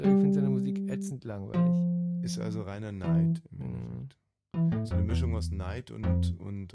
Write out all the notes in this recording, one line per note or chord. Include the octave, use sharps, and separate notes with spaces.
G3
F3
E3
E3
A2
F2
E2
F2